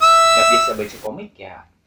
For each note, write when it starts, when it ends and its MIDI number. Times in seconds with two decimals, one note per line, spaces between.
0.02 0.68 76
0.02 0.68 88